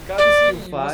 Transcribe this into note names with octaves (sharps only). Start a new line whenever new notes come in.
D5